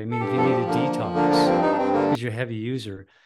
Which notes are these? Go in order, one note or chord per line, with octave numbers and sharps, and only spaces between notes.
A4
G2 G4
F3 A4
G4
F3
D3 A#3
F3
F3
D3 A#3
F3 A#3
G2 C4
G2 D#4
D4
G2 C4
D3 A#3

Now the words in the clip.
I mean, if you need a detox because you're a heavy user,